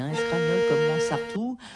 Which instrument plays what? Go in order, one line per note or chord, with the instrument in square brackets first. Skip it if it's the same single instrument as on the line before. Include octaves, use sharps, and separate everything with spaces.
[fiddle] A#3 A#4